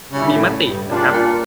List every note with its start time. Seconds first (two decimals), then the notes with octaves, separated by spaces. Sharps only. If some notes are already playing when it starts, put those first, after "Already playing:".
0.12 A#2 C#3 G3 C#4 E4
0.31 A2
0.68 G2
0.87 A#2 C#3 G3 A#3 D4 F4
1.12 A#2